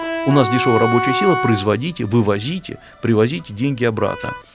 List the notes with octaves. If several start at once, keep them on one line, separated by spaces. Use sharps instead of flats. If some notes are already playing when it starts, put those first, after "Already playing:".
Already playing: E4
F#4
B4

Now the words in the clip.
У нас дешевая рабочая сила, производите, вывозите, привозите деньги обратно.